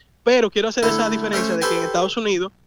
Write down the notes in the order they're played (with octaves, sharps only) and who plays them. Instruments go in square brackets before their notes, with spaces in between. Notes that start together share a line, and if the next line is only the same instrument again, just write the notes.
[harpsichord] D3 A3 E4 A4
A3 C#4 C5 C#5
G4 A4 B4 C5 G5 G#5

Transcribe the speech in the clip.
Pero quiero hacer esa diferencia de que en Estados Unidos,